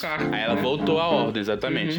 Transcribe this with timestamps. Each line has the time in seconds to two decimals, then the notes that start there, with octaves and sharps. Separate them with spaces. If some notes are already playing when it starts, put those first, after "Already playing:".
0.17 D2 D3 F3 C4
0.48 G2 D3 G#3
0.79 G2 D3 G#3
1.10 D3 G#3 D4 F4